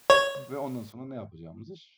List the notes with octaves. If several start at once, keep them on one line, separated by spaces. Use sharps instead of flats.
C#5